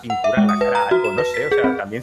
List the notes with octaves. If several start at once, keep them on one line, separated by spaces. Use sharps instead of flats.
F#5
E5
G#3
D#6
B4
A#5
F#4
E7
B4
B6
G#4
C4